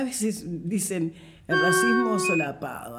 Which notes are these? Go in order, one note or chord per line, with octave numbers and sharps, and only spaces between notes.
F#4 G6
D#7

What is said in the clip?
a veces dicen el racismo solapado.